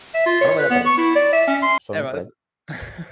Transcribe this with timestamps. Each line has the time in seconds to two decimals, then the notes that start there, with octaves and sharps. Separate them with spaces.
0.14 E5
0.26 F4
0.41 C#5
0.59 B4
0.71 B3
0.86 C#6
0.98 E4
1.15 D5
1.33 E5
1.47 C#4
1.62 C6